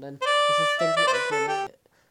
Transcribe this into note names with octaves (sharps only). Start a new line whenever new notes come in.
C5
D5
E5
D5
C5
B4
A4
G4